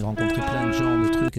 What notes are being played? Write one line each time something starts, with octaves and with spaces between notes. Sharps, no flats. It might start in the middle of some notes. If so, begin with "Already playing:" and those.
E4
C#4
E4